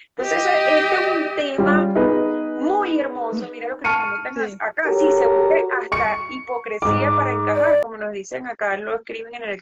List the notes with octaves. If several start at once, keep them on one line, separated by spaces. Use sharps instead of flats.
G4 D#5
G3 C#4 F4 G4
B3 D#4 G#4 B4
A5 C#6 F6 C#7 D#7
F#4 G4 A4 A#4 C#5
C#6 C#7
G#2 D6
D5